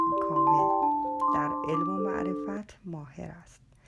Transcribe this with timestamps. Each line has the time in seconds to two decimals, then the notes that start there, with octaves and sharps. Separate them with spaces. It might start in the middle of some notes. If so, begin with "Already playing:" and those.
Already playing: E4 C6
0.12 G4 D5
0.36 E4 C6
0.47 A5
0.58 G4 D5 G5
0.70 G5
0.82 D4 A5
1.04 C5
1.21 C6
1.28 D4 D6
1.51 C5
1.74 D4 D6
1.97 A4 C5
2.20 D4